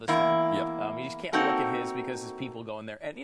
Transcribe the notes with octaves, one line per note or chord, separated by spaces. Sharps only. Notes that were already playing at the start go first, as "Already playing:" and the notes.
E2 A#3 E4
A#3 C4 D#4 F#4 A4